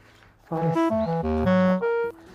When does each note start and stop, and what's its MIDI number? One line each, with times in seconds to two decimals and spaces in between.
0.55 0.73 52
0.75 0.88 64
0.90 1.06 57
1.06 1.21 52
1.23 1.45 39
1.46 1.75 54
1.82 2.07 70